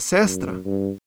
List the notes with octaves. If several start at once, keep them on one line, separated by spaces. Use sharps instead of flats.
F#2
G2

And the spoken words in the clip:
sestra?